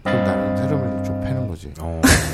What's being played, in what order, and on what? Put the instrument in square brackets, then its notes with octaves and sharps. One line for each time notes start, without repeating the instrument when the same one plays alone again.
[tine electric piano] G2 C4 D#5 F5 B5 A6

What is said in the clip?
그럼 나는 세로미를 좀 패는 거지. 어.